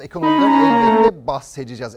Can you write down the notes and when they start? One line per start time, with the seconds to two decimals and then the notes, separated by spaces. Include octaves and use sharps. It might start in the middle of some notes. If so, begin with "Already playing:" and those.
0.22 D#4 B5
0.38 C#4
0.47 A#5
0.54 C#4
0.70 A#3
0.86 A3